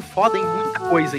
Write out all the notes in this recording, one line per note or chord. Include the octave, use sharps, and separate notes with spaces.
A4
F#4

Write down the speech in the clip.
foda em muita coisa,